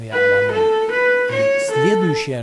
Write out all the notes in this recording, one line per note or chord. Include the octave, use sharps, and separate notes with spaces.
B4
A4
B4
C#5
A4